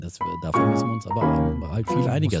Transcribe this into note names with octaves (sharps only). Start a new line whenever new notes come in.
B5
A#2 G#3 C#4 C#6
A#5
D#2 D#3 A#3 C#4 B5
F3 B3 B5